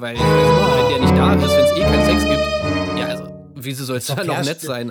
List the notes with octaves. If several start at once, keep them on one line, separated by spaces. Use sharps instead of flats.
D#2 D#3 G#3 B4
F2 D3 F#3
D5
D2 D3 F3 G#3 D#5
F#2 D3 F#3 D#5